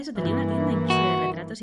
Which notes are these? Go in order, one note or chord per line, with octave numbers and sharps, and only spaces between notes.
G2 E3 A#3
F#4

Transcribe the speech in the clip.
eso, tenía una tienda incluso de retratos